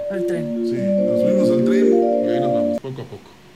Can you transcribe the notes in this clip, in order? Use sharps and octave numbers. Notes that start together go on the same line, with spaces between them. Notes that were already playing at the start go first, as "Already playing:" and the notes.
Already playing: D5
F4
A#3
F4
G3 D5
D5
A#3 D4 F4 C5
D5
G3 C5
A#3 D4 F4
A#3 G4
G4
D4 F4 A#4
F5
A#3 D5
C5
D4 F4 D5
F5
A#3 D5